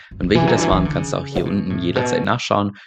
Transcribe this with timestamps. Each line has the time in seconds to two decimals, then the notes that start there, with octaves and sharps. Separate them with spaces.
0.11 F#2
0.23 C#3
0.35 E3
0.47 F#3
0.56 D3
0.61 E3
0.72 E3
0.85 D3
0.98 C#3
1.45 B2
1.70 A2
1.95 B2